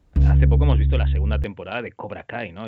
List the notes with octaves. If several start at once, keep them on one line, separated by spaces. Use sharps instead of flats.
C#2